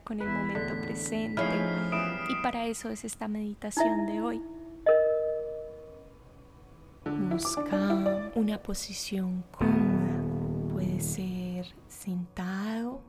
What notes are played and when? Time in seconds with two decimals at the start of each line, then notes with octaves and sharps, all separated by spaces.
0.20 E2 E4 B4
0.55 E2 A2 D3 B6
1.37 F3 A3 C#4 D#4 E4 G#4 F6 C7
1.92 E3 G3 B3 D#6 D7 E7
3.77 D#4 E4 E5
4.86 A#4 D#5
7.06 D3
7.31 E4
7.45 D6
7.57 D4
7.72 D4
7.90 E4
8.06 D5
9.60 D#1 B3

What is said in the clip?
con el momento presente y para eso es esta meditación de hoy. Busca una posición cómoda. Puede ser sentado,